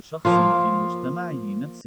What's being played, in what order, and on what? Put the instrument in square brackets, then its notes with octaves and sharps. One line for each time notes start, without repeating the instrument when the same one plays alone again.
[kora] F3 A#3 F4